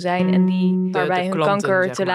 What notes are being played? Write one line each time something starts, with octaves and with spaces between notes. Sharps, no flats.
F#3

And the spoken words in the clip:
zijn. En die waarbij de hun klanten, kanker te maar.